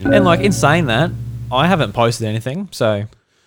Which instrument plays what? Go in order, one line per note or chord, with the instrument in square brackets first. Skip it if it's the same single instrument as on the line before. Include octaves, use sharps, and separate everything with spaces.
[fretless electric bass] C2 A#2 A#3 [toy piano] C#4 C#5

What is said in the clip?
and like in saying that, I haven't posted anything, so